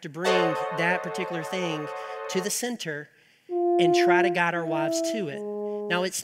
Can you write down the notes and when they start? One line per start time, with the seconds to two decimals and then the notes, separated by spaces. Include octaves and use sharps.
0.24 A4 C5 C#5 D#5 F#5 A5
3.52 F4
4.55 E4
5.32 G#3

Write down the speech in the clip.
to bring that particular thing to the center and try to guide our wives to it. Now, it's